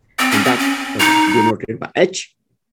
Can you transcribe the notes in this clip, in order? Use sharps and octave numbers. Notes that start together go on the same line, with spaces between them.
C4
C#4
C4
C#4
D#4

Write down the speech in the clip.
And that was denoted by H,